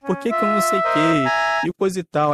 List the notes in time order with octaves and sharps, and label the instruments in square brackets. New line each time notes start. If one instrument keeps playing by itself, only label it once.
[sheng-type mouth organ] C#4
[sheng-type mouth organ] F4 [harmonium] E5
[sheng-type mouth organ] A#4 C5 D#5
G#5 A#5